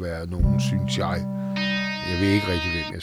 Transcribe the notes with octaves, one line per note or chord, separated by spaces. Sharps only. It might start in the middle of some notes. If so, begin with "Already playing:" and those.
C3 G3 G#3
D#4